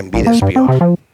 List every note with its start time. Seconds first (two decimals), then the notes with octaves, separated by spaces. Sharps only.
0.14 A#1
0.27 A#3
0.42 G2
0.56 C4
0.68 C3
0.81 F3